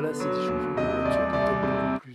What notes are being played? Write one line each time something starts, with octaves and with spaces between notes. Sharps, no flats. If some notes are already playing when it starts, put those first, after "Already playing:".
Already playing: D3 B3
F#3
D#2
C3 D#5
C2 D5
C2 D5
C3